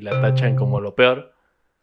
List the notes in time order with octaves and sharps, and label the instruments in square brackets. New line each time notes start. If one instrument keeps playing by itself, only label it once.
[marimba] C3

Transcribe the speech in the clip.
la tachan como lo peor.